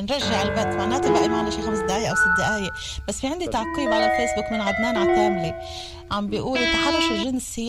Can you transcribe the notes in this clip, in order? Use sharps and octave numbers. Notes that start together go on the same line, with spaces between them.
G1
F4 F#5
E3 E4 G#4
A4
A5 E6 F#6
E4
D#5
F#5
C7
F5
E5
F4
F#5
E4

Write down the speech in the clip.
نرجع البث معناتها باقي معنا شي خمس دقائق أو ست دقائق بس في عندي. تعقيب على الفيسبوك من عدنان عتاملي عم بيقول التحرش الجنسي